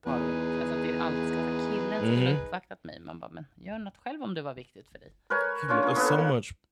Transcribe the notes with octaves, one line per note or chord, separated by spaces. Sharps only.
E2 D#4 G#4 B4
A#4 B4 C#5 G#5
C#4 D4 F4 C#5
A#3 G#4
A#3 B3 A4 B4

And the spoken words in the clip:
par. Och, alltså att det alltid ska vara så här, killen skulle Mhm. ha uppvaktat mig. Man bara, men gör något själv om det var viktigt för dig. It's so much